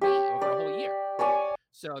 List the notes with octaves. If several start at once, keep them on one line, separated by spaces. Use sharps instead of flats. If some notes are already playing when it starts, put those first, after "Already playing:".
G4 C#5
D5
C#5 D5 G#5 D6